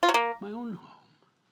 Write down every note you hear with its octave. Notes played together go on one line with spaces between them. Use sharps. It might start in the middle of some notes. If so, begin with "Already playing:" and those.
F4
F#3
A#3